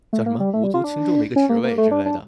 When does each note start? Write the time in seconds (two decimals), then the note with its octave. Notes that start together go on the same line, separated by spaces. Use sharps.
0.13 A3
0.26 A#3
0.40 G3
0.53 A3
0.64 G3
0.74 F4
0.84 D4
1.36 C#4
1.49 A#3
1.64 A#3
1.78 A3
1.91 D4
2.06 D4